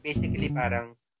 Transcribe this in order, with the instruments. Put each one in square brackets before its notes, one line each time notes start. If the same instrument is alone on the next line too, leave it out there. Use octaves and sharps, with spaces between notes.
[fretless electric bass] E1 F#2 A#2
A1 F2 C#3 G3
D3
F#2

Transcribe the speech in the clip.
Basically, parang,